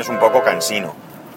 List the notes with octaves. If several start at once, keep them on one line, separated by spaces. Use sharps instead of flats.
G#4 B4 C5 D5 E5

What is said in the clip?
es un poco cansino,